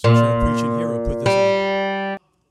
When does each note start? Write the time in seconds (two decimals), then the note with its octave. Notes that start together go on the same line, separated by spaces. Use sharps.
0.04 A#2
1.26 G3